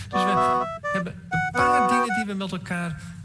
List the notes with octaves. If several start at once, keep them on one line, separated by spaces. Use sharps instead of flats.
B3 F#4 D5
E5
E5
D5
F#5
B3 F#4 F#5
F#5
G5
F#5